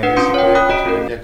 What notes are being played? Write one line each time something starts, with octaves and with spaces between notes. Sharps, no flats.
D4 B4 F#5 C7
C#4 F4 C6 D#6 C#7
C#5 G5
G5 B5 D#6 F#6
F#4 D#5 B6 D7
C#4 A#4